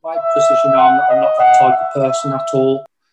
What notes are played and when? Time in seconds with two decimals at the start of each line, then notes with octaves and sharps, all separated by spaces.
0.16 E5
0.78 F#5
1.09 D#5
1.40 F#5
1.71 E5
2.02 E5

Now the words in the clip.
way because, as you know, I'm not, I'm not that type of person at all.